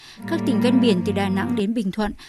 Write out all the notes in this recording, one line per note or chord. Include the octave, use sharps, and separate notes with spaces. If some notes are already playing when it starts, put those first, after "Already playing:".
A2 G3 A#3
G2 F3 A#3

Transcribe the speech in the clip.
Các tỉnh ven biển từ Đà Nẵng đến Bình Thuận